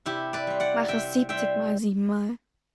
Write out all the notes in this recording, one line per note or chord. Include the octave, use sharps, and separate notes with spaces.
C3 E4 G4
B4 D5
G3 C4
D5 F#5
C3 E5 G5
G3 C4 E5 G5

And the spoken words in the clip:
Mach es siebzigmal siebenmal.